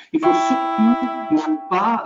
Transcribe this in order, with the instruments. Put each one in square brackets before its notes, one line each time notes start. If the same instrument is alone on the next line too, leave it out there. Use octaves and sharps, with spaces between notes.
[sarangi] E4 [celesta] G5 C#6